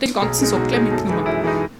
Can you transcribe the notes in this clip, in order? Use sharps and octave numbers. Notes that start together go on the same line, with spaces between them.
B1 G#4
B2 G#3 D#4
B1 F#4
B2 G#3 D#4 G#4
F#2 A4
E3 G#3 D#4
F#2 E4
E3 G#3 D#4